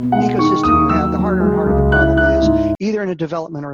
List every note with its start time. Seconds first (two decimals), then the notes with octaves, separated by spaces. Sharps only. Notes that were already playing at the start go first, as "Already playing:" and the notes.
Already playing: B2
0.12 G#3 F#5
0.38 D#3 C#6
0.63 D#2 D#6
0.89 F#3 E6
1.15 F#3
1.40 G#3
1.66 C#2
1.91 E4 F#6
2.17 E4 F#6
2.42 G#2